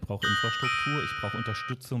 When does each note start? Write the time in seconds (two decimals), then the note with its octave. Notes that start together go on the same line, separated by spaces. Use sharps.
0.22 D#6 F#6 G6 A#6 F#7 G7
0.62 D#6 E6 A#6 D7 D#7